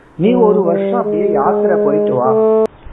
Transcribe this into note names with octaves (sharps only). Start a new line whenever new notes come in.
F#3
G3
G#3
G#3
A3